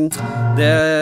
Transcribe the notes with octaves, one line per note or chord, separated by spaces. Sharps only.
A#2 C#3 F#3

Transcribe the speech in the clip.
det